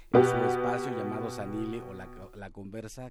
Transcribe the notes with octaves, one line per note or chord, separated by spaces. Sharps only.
B2 B3 G4